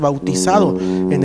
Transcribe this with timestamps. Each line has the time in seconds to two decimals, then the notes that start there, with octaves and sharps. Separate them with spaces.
0.22 F#2
0.51 F#2
0.81 F#2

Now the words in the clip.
bautizado en